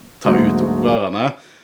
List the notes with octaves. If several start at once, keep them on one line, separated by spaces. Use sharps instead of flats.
D2 G#2 F#3 A#3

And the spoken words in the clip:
ta ut opprørerne.